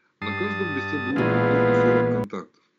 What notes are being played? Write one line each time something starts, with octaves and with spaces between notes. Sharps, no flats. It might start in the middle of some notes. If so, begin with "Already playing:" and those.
G2 A5 D#6 C7
A#1 E3 G#3 B3 F4 D#7